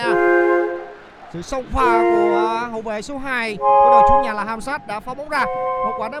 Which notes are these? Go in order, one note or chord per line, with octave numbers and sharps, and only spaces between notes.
F4 G#4 C5
F4 A#4 F5
G#4 C#5 G#5 C6
C5 F#5 C6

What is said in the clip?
à sự xông pha của ờ, hậu vệ số 2 của đội chủ nhà là Hamsat đã phá bóng ra. Một quả đá